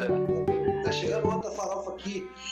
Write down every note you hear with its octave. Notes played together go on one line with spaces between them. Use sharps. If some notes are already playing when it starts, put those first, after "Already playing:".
Already playing: F#3
D3 F#4
F#4
D3 G4
G4
D3 A4
A#4
F#3 A4